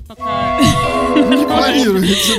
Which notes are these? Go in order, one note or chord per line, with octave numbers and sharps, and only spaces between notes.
B3 E5 F5 C#6
E2 C4 D5 C6
A3 A4 B4 D5 F#5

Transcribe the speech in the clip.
пока Не планируете,